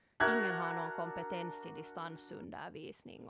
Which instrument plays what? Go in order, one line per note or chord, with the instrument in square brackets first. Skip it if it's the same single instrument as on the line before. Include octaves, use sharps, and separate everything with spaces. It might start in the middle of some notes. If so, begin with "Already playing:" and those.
[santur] D4 F#4 A#4 [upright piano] E5 F#6 G#6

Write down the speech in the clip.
Ingen har någon kompetens i distansundervisning.